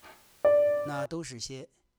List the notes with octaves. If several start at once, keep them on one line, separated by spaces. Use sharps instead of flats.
D5